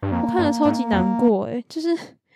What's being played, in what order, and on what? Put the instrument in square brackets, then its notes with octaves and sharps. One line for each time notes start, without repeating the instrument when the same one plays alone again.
[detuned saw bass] G2
[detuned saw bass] F2 [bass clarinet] A#3
[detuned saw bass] G2
G#2
F2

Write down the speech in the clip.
我看了超级难过，诶， 就是